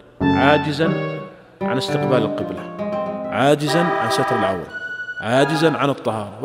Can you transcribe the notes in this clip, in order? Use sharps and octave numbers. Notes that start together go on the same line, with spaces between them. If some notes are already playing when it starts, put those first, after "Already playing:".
F#2 C#3 A3 A5
D#3 G3 C#5
G3
D3
G3
G#3
F3
C#5
G#3
C4
G#3
E5
E4 G4 D#5
F#6
C#3 B3 G#5 F6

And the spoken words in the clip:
عاجزا عن استقبال القبلة عاجزا عن ستر العورة عاجزا عن الطهارة.